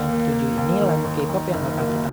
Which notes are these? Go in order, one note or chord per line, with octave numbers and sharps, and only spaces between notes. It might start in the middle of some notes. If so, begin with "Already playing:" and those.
Already playing: D#2
A#3
A#3
D#2
D#3
D#2
D#3
F#1
A#3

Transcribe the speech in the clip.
yang ketujuh ini lagu K-pop yang bakal kita